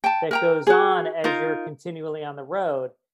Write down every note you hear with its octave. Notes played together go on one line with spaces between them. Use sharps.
G5 A5
A#4 G5 A#5
F#4 G#4
D#4 F4 A#4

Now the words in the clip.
that goes on as you're continually on the road.